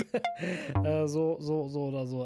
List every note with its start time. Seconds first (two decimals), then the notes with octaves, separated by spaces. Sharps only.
0.24 F5
0.75 G2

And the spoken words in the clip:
äh, so, so, so oder so.